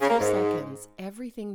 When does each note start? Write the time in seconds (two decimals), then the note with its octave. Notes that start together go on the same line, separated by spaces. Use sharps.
0.01 C#3
0.10 A#3
0.19 G#2